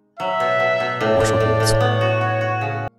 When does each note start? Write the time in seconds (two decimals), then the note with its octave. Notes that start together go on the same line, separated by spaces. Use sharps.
0.19 F#3 E5
0.40 B2
0.60 B2
0.80 B2
1.00 A2 D5
1.20 A2
1.40 A2
1.60 A2
1.80 B3 C#5
2.01 F#4
2.21 F#4
2.41 F#4
2.61 C#3